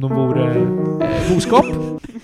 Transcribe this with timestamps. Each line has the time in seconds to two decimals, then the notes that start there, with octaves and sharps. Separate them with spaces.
0.10 A3
0.32 D#3
0.54 F#3
0.77 D#3
1.00 E4
1.23 F#3
1.45 B3
1.67 D#3